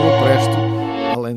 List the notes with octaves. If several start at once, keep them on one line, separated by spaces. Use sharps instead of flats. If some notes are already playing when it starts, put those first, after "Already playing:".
Already playing: A2 C#4 F4 A#4 C#5 F#5
A#3 C#4 F#4 A4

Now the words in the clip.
eu presto, além